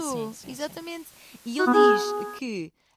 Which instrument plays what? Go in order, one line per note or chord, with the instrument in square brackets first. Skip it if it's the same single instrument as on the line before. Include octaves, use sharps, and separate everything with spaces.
[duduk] F#4
B3
G#4